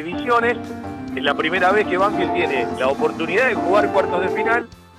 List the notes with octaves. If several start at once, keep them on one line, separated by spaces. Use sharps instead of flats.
G2 D4
A#3
G2
A#3
A#3
G2
C3
C3
C2
C4
C2
C2
C3 D4
D2 E4
D2 D4 F4
A#4
C3 F4 A4
C3 G4 A#4
D2 F4 A4
C2
C2
C2
A#2
A3
A#2
E4
A#1 D4 F4
D4 F4
A2
D4 F4
G3 G4
A4
A#1 G4
A4
G3 G4
A4
A2 G4
A4
E4 G4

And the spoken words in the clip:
ediciones, es la primera vez que Banfield tiene la oportunidad de jugar cuartos de final